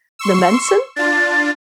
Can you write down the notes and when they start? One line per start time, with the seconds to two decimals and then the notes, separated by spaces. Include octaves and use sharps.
0.19 C6 C#6 E6
0.96 D4 F4 A6